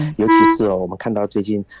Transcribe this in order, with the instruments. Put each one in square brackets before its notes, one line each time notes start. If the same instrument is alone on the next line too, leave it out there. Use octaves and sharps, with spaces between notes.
[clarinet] E4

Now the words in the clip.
尤其是哦，我们看到最近